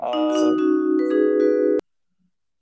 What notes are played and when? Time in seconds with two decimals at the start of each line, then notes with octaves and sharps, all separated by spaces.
0.13 D#4
0.30 F#4
0.35 D#4
0.58 C#4 F#4
0.99 B4
1.10 D#4 G#4
1.40 F#4 B4